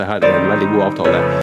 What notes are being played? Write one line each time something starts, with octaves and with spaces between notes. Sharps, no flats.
D#3 G3 C4 D#4 C5 D5
F2 C#3 F3 A3 C#4 B4 C#5